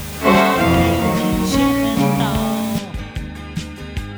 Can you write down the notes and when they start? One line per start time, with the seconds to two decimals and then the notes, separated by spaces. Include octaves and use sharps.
0.22 G3 C#4 F#4 A4 C5 E5
0.56 F2 B2 E3 F5
1.01 D#3 F#3
1.51 C#4
1.92 C#3 G3
2.29 A3